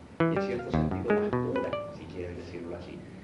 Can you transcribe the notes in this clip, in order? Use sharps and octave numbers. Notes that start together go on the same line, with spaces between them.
E3
G3
F5
D#2
F#2
G#3
B2
B4
D5